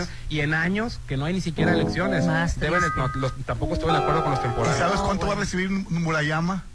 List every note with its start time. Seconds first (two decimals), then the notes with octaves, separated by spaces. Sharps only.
1.58 E2 G#2 E3
2.03 C4 D5 E5
2.73 D#6 G6 B6
3.60 D#4
3.89 F#2 F#4 G#4 E5 G5 D#6 E6
4.59 C#3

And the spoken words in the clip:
año y en años que no hay ni siquiera elecciones. Más Deben- no, los- tampoco estuve de acuerdo con los ¿Y temporales. sabes No, cuánto va a recibir Murayama?